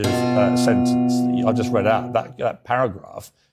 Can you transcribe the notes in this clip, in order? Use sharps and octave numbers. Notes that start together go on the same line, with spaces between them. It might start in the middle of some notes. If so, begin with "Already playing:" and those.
B2 F4